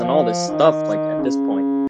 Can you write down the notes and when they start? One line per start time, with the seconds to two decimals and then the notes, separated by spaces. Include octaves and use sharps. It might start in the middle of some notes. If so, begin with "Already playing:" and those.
Already playing: F3
0.48 D#3
1.18 C#3